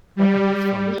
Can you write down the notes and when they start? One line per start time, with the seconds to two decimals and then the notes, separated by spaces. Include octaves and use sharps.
0.16 G3